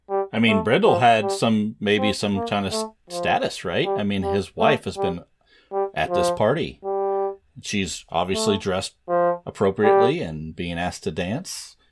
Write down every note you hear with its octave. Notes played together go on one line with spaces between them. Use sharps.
G3
A3
F3
G3
C4
A#3
A3
F3
G3
G3
A3
G3
G3
F3
G3
A3
F3
G3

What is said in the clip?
I mean, Brendel had some maybe some kind of status, right? I mean, his wife has been at this party. She's obviously dressed appropriately and being asked to dance.